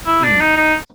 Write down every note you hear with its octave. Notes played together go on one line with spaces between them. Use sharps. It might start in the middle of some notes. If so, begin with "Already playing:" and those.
E4
D4
D#4
D#4